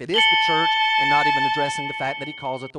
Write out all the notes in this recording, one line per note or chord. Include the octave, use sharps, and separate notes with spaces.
A5 C#7 F#7 G7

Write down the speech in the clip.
it is the church and not even addressing the fact that he calls it the